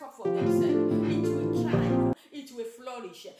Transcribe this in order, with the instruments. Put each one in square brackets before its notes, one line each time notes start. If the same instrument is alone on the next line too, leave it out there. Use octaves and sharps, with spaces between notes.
[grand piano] F3 [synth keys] G4
[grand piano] A2
[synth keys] F4
[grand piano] A2
[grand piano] A3 [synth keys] D4
[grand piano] A2 [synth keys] E4
[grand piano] A1
[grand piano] A3 [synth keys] F4
[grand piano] E3
A#2
[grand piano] A#1 [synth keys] G4
[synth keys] G4
[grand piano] C4 [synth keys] F4